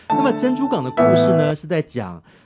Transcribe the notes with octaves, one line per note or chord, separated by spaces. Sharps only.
D3 A3 A5
A2 E3 B3 E5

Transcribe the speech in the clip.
那么《珍珠港》的故事呢，是在讲